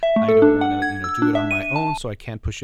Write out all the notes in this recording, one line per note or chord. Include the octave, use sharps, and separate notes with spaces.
E5
A3
A4
D4
F#5
G#6
E6
D4
E5
D#7
A5